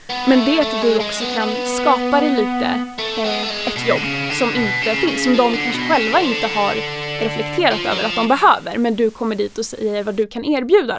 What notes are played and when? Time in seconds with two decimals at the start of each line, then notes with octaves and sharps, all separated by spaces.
0.10 B3
0.35 A3
0.61 A3
0.82 G#3
1.00 G#3
1.20 B3
1.40 B3
2.98 A3
3.24 B3
3.43 A3
3.50 G#3
3.76 B2
3.96 D3
4.04 C#3
4.29 D3
4.55 B2
4.82 C#3
5.07 C#3
5.34 F3
5.54 D3
5.74 B2
5.93 C#3
6.13 D3
6.22 F3
6.31 D3
7.71 F3
7.91 F#3
7.97 F3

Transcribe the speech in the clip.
men det är att du också kan skapa dig lite eh, ett jobb som inte finns, som de kanske själva inte har reflekterat över att de behöver, men du kommer dit och säger vad du kan erbjuda